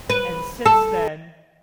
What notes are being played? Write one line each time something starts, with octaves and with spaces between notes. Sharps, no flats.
B4
A4